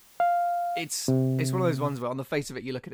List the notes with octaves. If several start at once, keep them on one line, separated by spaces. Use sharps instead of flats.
F5
C3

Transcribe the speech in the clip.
it's it's one of those ones where on the face of it you look at